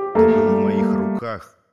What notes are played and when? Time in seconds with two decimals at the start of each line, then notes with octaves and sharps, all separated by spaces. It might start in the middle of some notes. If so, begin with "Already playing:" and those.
Already playing: G4
0.15 A3 A#3
0.46 G3
0.77 A#3